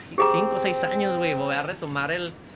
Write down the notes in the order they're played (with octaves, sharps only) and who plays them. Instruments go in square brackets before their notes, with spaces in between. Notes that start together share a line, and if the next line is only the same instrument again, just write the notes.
[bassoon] C4 [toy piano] G4 G#4 A#5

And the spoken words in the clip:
5 o 6 años, güey, voy a retomar el.